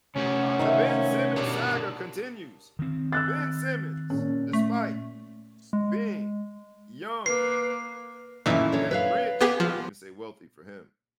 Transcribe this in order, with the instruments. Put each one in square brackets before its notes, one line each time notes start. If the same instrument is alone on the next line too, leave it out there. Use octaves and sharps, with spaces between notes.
[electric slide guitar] C3 A3 G4 [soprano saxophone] C#4
[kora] D#3 [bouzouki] C5 E5 F5
[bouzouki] B2 F#4 D5 [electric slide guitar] D4 G4 A#4
[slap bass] D#3 C4
[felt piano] E6 F#6 A6
A#2 C#4
[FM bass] A3
[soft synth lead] G#3
[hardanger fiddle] A#3 [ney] B4 [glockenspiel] C7
[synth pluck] A#2 D#3 E3 [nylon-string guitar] A3 C#4 E4
[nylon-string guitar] D3 A4 C#5
B4 C#5 F5
[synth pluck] B3 G4 G#4
F3